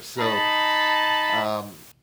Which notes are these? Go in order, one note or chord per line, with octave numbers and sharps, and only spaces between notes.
D#4 A5 B5